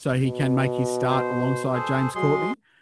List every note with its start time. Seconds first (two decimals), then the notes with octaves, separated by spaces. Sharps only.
0.24 B2
1.11 C5
1.74 G#4 A4 C5
2.16 F#3 G#3 G#4 C6